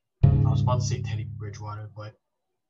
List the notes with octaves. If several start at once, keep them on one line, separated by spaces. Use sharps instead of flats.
D#2 G#2 C#3 G3